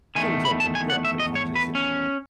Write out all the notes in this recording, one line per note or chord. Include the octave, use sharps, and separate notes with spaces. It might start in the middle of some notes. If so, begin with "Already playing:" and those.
E2 D#3 A3 G#5
B5
A5
G#5
F#5
E5
D#5
C#5
B4
C#4